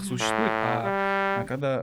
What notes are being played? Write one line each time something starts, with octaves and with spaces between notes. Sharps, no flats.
A2
G3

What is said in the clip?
Мгм. существует, а когда